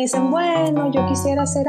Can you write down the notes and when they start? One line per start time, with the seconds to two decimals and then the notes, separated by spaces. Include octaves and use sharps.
0.13 F#3 C#4
0.55 D3 E3
0.76 E3
0.96 F#2 F#3
1.39 E3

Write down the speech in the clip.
dicen, bueno, yo quisiera hacer